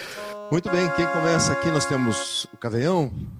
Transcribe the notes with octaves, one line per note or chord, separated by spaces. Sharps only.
G#3
C#4 F4 C#5 F5